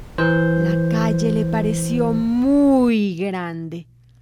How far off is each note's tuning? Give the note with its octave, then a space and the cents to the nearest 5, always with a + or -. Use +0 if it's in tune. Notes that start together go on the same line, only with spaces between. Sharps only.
E3 +0 C5 +0